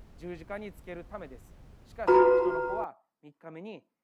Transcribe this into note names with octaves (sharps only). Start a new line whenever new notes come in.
F#4 B4 A#5 B5